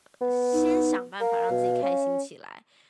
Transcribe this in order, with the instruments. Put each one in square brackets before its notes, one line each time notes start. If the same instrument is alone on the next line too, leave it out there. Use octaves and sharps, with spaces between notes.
[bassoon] B3
[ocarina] D#4
[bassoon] A#4 [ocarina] F5
[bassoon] B2
C#4